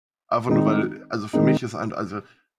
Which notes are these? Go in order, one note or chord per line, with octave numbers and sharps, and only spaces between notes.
D#3 G#3 C4 D#4
D#3 G#3 C4 D#4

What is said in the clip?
Einfach nur, weil, also für mich ist ein, also